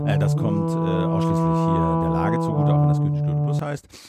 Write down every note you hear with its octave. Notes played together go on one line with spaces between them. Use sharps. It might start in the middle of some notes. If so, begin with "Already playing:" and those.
Already playing: D3
E3
D3
D3